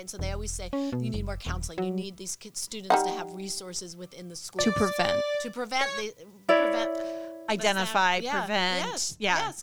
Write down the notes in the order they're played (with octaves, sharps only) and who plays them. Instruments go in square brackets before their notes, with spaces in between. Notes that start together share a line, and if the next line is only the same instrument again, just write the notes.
[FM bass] E1
C#4
B2
F#1
D#1
F#3
[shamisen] G3 D#4 F#5
[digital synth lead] D5
C#5
[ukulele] E4 C#5 D5 E5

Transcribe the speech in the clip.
And so they always say you need more counseling. You need these kids, students to have resources within the school To prevent. to prevent the prevent. identify Yeah, prevent Yes, yeah yes.